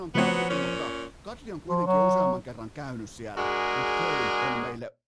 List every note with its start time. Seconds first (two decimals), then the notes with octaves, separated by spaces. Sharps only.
0.15 C#3 F3 F#3 A3 B3 C4 C5
0.49 A#2 C#4
1.68 F3
1.87 F#3
3.37 G#3 D4 F#4 G#4 A#4